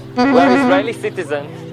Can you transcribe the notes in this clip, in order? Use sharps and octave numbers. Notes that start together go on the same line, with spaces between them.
B3
C#4
B3
C#4
B3
C#4
B3
C#4